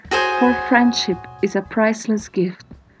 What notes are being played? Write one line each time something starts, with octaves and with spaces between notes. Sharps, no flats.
F#4 G#4 C5 C#5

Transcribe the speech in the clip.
For friendship is a priceless gift